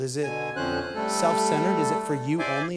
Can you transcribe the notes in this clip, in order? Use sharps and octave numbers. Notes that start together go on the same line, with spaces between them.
B2 D3 G#5
F2 D3 F3 C#4 C5 F#6
G3 A3 A4
C5 D5 E5 G#5 C6 D6